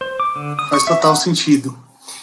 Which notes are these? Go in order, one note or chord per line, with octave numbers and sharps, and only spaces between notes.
C5
D6
D3
D#6
C#6
E5
F#5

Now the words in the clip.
faz total sentido.